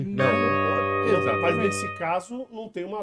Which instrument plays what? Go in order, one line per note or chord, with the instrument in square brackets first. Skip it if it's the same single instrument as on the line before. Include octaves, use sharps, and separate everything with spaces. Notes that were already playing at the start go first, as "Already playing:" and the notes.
[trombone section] G2 [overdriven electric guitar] C#5 [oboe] D#5